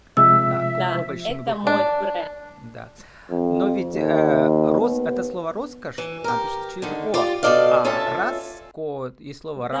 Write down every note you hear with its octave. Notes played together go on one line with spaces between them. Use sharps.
C3 F3 G#3 E5 E6
D4
F2
D#2
B3
E3
G4 A#4
D3 D#3
F4 G4 D5
B2 A3 A4 D5 D#5 F5
C#4 F4 A4 E5 A5